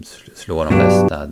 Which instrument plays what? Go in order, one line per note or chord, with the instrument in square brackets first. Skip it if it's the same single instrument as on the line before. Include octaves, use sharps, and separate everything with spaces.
[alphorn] G2 [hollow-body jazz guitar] B2 F#3 D4